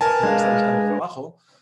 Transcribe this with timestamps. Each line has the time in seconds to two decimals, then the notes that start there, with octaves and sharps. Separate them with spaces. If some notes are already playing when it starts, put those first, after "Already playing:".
0.01 A#4 B4 G#5 A5
0.23 G#3 D4 F5